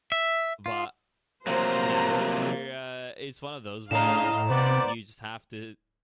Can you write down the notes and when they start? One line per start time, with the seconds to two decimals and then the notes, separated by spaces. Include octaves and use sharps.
0.12 E5
0.66 F4
1.47 C3 F3 F#3 A#3 C5 A#5
3.91 A2 C#3 D4 D#5 F5 A#5 E7
4.50 D#2 C3 B3 C5 D5